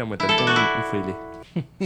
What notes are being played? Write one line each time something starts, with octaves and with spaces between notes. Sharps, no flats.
E4
A4
D5
F#4
E4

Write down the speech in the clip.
a meterte un, un Philly.